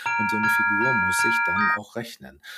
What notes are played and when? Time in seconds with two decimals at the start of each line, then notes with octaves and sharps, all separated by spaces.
0.06 A#5 F6 G#6 D7
0.43 A#5 F6 G#6 D7
0.81 A#5 F6 G#6 D7
1.19 A#5 F6 G#6 D7
1.56 D#6 G6 A#6